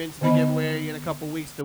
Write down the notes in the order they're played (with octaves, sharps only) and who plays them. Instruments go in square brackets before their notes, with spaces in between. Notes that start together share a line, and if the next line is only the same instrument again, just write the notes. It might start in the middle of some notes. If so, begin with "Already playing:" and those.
[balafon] D3 D#3 B3 D#5 B5